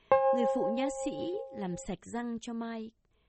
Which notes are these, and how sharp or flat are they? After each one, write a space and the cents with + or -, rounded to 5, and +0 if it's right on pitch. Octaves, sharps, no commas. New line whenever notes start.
C5 +35 G#5 -35